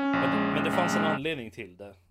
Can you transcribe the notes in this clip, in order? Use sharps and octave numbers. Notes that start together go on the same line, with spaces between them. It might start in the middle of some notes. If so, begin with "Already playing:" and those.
Already playing: C#4
A#1
G#3
A#1
A#1
G#3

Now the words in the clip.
men, det- men det fanns en anledning till det.